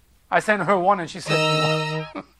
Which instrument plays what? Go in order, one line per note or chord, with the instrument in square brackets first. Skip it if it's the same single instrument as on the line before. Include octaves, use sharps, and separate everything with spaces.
[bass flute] D#3 [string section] D#5 A#5 E6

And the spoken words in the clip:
I send her one, and she sends me one.